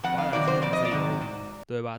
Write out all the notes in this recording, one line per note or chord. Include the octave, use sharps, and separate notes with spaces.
F2 F#5
F5
C3 D#3 F#3 D5
C5
F2 D5
D#5
D5
C3 D#3 F#3
G#2